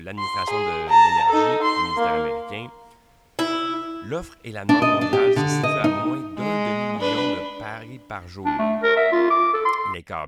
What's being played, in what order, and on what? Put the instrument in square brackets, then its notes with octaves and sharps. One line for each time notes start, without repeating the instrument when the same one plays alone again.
[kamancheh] C6
G#4
A5 A#5
D#4 A4
C6
A#3
[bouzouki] E4
[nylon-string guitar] D4
D#5
D4
G4
D3
D#5
D#4
[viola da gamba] G#3
D4 B4
[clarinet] D4
A3
A#4
E5
F4
D6
A4
C6